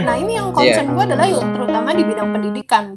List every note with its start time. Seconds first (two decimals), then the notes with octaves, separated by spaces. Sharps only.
0.03 C#5
0.07 B1 D#5
0.35 B2
0.61 D#4
0.88 B2
1.14 G#3
1.41 G#3
1.68 D#4
1.95 G#3
2.22 G#3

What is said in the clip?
Nah, ini yang concern gue adalah ya, terutama di bidang pendidikan.